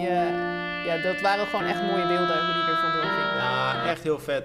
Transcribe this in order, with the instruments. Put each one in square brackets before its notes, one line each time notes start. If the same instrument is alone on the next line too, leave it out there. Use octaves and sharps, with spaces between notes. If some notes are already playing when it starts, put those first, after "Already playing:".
Already playing: [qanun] F3 A#3
[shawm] D4
[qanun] F3 [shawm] E4
[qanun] G3 [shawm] A#4
[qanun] A#3 [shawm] E4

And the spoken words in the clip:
Uh, ja, dat waren gewoon echt mooie beelden, hoe die er vandoor ging. Ja, echt heel vet.